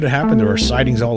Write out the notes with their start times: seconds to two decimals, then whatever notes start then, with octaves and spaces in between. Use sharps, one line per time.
0.23 A3
0.62 C2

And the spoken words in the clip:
to happen. There are sightings all